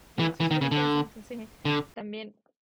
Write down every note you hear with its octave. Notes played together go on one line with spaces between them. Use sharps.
E3
E3
D#3
C#3
D3
D3